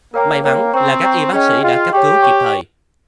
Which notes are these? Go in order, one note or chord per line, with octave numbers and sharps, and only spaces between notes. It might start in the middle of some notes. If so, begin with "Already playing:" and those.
A#3 A#4 C#5 G5 A#5
A#3 A#4 C#5 G5 A#5
C4 C5 G5 A#5 C#6
C5 G5 A#5 C#6
C#4 G#4 D#5 G5
F4 G#4 D#5 G5
G4 C#5 G5 C#6
C#5 G5 C#6